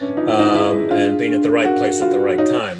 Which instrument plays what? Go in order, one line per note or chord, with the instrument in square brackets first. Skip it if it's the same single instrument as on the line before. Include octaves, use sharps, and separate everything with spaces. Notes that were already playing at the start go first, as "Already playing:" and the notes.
Already playing: [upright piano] C#4 D4 [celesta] B4 E5
[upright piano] D#4 [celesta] F4
[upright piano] E4
D#4
[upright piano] E4 [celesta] G#4
[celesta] D4 [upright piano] F4
[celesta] D4
[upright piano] F#4 [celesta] A#4
[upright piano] F4 [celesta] F#4
[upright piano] D#4 [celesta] C#5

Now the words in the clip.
um, and being at the right place at the right time.